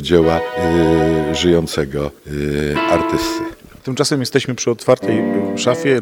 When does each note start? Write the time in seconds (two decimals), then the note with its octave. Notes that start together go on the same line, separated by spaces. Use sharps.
0.21 B4 D#5 F#5 A#5
2.76 E4 F4 A4 E5
5.03 G2 F3 A#3
5.60 D3 E3